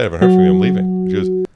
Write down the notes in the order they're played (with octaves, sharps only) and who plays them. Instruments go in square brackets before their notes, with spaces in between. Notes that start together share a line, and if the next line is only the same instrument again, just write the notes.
[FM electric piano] F#3 F#4